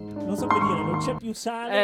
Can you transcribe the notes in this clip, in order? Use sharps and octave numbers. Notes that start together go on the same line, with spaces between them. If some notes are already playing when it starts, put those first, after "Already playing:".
Already playing: G#2
D4
G#2
C6
D#3 C#6
D#2
C6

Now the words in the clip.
Non so come dire, non c'è più sale.